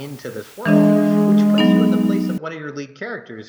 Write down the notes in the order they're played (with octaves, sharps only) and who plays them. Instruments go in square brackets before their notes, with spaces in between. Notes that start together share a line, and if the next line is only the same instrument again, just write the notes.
[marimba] E3 D4 D#5 [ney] G#3
[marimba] F#3 B3 D#4